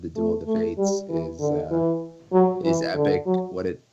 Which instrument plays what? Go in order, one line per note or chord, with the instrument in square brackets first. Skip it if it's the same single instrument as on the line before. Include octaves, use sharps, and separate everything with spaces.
[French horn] A3
A3
G3
E3
D3
E3
F#3
E3
D3
F#3